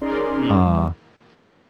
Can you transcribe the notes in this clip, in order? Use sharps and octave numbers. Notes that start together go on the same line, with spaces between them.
C#4 D#4 G#4 A#4 D5 C6
G3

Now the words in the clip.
Hmm. uh